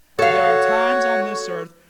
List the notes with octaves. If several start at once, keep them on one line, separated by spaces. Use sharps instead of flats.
F#4 A4 C#5 F5